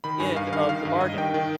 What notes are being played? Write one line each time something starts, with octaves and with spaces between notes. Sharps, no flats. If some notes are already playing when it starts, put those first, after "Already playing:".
D#3 B5
G2 G#5
G2 F5
D#3 F5
D#3 F5
G2
G2 D#5
D#3 G5
D#3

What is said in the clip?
end of the bargain,